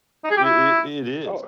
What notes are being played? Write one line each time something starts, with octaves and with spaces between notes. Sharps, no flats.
D#4
G#4
G4
E4